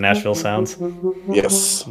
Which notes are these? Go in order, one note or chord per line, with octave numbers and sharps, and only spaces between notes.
G#3
E3
F#3
F3
F#3
G3
G3